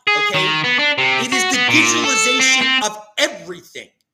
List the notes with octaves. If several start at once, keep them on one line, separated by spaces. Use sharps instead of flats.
G#4
D#3
B3
D4
C3
F#4
B3
A#2
A4
C4
C4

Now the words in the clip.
Okay, it is the digitalization of everything.